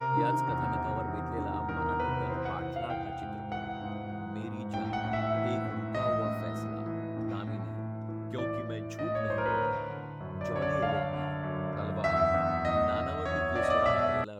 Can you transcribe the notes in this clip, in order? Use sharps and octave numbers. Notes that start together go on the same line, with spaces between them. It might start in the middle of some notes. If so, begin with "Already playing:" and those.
Already playing: C3 A#4
D#3
E2
C3
E2
D#3
E2 A#4
C3 B4
E3 C5
F#5
E3
F5
E3 G5
G#2
E3 F#5
G#2
E3
G#2
A2 G5
F#5
A2
E5
E3
A2
E3 D#5
A2
E3
E3
A2
A2
E3
E3
E3 D5
E3
A2 D#5
C#5
E3 C5
A#4
B4
D3
D3
F#2
D5
D3 C#5
D5
D3 F5
D3
F#2
F#2
E2 E5
E2
E2 D#5
E2
E2 C#5
E2 D5
D#5
D5
B2 E5